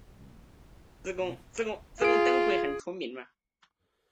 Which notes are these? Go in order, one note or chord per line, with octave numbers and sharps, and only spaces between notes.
F4 G#4 D7